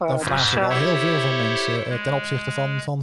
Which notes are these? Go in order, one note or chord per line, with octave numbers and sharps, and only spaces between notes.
F2 G#2
E4 G4 A4 C5 C#5 E5
G#3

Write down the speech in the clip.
Uh, dan vraag dus, je wel uh, heel veel van mensen ten opzichte van, van,